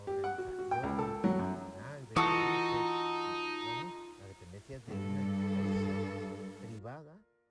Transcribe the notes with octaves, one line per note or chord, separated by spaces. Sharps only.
G4
F#5
F#4
F#4
G5
C#2
A4
F#3
F#2
E3 D#4 F4 F#4 A4 C#6 D#6
G2 A4